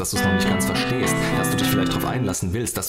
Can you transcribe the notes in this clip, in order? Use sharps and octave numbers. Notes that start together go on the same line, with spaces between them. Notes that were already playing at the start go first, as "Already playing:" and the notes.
G3 B3
C3 A3
C3 B3
E3 A3
C3 B3
E3 C4
C3